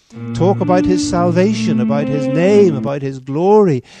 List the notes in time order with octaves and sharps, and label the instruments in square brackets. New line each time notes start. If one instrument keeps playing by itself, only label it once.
[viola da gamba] A#2
D4
A#2
A3
C4
A2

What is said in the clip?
talk about his salvation, about his name, about his glory,